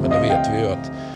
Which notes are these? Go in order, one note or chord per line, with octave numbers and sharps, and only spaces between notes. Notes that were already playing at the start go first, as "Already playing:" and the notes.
Already playing: D2 C3 F3
D#5 F5
F5 G5